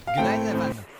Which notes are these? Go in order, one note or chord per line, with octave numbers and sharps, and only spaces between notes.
F5
A2 A3 C4 G5
A2 A3 C4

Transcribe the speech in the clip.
Günaydın efendim.